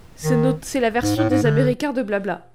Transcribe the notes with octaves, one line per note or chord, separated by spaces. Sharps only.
D#3
G#2
A2
G#2
D3